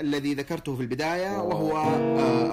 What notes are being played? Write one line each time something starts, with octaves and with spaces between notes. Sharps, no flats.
G#2
C#3 E3 A#3